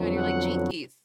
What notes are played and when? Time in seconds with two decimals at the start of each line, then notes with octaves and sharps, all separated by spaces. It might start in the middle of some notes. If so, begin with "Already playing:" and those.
Already playing: F2 D3 F#3 B3
0.18 F#5